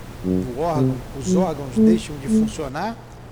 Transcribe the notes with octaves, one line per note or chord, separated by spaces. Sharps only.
F#2
C3
F#3
A3
A3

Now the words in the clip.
o órgão, os órgãos deixam de funcionar,